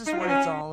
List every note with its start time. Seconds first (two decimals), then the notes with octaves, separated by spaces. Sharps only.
0.06 D#4
0.13 F4
0.20 F#3
0.27 C#4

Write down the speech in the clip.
is what it's all